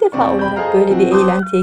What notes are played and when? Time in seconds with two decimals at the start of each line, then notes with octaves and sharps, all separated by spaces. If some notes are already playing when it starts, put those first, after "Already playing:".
0.12 E1 C4 D5 C#6
0.39 G5 B5 G6
0.56 G#4 A4 C5 D#5 F5 A#5
0.89 F3 C4 F#4
1.11 C5 G5 A5 C6 D6 D#6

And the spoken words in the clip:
defa olarak böyle bir eğlentiye